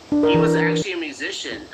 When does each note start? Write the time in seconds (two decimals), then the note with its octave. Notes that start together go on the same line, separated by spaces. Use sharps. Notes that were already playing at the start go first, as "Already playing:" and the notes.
0.12 D4
0.23 A#4
0.34 E3